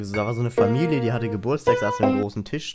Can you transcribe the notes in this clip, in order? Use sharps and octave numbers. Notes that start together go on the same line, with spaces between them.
C#7
A#3
B4
C4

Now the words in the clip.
Also da war so eine Familie, die hatte Geburtstag, saß an einem großen Tisch.